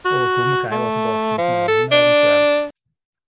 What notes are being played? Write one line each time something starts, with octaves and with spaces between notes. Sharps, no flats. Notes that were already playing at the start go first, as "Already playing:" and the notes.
F#4
A3
F3
A4
D4